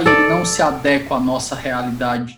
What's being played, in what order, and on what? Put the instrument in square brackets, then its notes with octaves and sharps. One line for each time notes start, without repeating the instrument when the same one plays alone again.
[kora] A4 D5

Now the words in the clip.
e ele não se adequa à nossa realidade